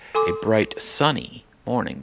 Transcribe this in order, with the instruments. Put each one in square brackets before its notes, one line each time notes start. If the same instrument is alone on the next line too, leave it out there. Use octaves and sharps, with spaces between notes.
[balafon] A4 G#5 C6 D6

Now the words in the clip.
A bright, sunny morning.